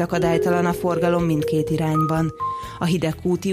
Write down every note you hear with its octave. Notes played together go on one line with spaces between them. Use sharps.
F#4
G#4
B4
A#4
D#6
C6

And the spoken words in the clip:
akadálytalan a forgalom mindkét irányban. A Hidegkúti